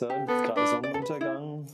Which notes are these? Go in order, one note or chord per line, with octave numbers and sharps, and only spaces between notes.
G4
B3 A4
D4 B4
D5
A4
B4
E4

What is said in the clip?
Ja? Gerade Sonnenuntergang.